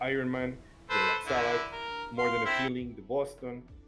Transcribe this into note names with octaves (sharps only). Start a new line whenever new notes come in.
A4 B4 C5
D3 E4
A#4
F5 C6
C4 E4 E5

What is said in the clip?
Iron Man de Black Sabbath. More Than a Feeling de Boston.